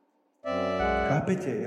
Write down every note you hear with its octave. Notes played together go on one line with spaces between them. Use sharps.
F#2 C4 D5 E5
B1 G#3 F#5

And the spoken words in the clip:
Chápete?